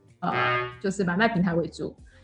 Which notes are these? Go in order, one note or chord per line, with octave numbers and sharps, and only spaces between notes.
B2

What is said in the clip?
呃就是买卖平台为主，